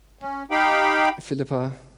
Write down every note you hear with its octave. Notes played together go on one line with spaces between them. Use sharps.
C#4
D#4 G4 F5 G5 B5